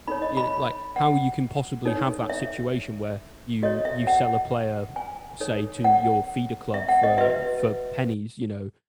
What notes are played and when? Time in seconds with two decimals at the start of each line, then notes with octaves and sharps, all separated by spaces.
0.08 D#4 A4 C#5 B5
0.22 D#5
0.37 B5
0.96 F#5
1.85 D#4 A4 C#5
2.30 E5
3.63 F#4 A4 C#5 D#5
3.85 E5
4.07 F#5
4.96 G#5
5.40 D#4 A4 C#5
5.84 F#5
6.74 E5
6.89 F#5
7.03 D#5
7.18 F#4 B4 E5